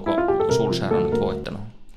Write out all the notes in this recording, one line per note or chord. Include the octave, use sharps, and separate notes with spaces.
E4
F4
G4
A4
C3 A#4
F3
D2 A4
D2 A#4